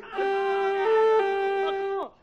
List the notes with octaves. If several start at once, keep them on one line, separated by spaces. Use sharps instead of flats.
G4
A4
G4